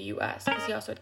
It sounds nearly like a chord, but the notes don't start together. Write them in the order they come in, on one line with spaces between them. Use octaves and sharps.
C#4 A#4 D#5